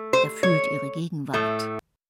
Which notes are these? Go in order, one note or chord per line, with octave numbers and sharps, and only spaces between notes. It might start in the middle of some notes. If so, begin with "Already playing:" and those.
Already playing: A3
C5
C#5
A2 A3